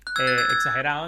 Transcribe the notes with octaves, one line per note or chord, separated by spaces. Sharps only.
F#6
E6 G#6
F#6 A6
E6 G#6
E6 G#6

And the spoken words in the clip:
eh, exagerado.